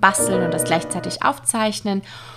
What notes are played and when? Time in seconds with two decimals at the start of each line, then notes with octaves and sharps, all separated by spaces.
0.09 D#5
0.18 B2 A#3 D#4 A#4 D5
0.32 B4 D#5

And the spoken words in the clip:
basteln und das gleichzeitig aufzeichnen.